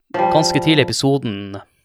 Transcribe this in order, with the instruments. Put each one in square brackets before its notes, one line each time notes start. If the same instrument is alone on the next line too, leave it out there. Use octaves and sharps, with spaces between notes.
[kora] F3 G3